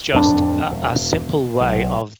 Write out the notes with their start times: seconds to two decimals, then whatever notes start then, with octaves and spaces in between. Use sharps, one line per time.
0.13 D1 F2 D4
0.71 E1
1.61 B1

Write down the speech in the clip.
just a, a simple way of